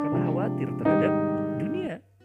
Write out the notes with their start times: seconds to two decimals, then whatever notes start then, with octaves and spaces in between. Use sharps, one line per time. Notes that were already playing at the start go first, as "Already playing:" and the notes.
Already playing: D4
0.12 C3 F3 G#3
0.85 G#2 D#3 G3 D#4